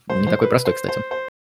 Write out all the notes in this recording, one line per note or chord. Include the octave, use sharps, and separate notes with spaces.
C5
C5
B4
C5
C5
C5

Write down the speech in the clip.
Не mm-hmm. такой простой, кстати.